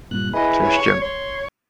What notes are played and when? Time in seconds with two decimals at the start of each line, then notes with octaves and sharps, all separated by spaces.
0.11 G2 A#2 F#6
0.33 E4 G#4 B4 D#5
0.62 C#5
1.02 C#5 C6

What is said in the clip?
co ještě?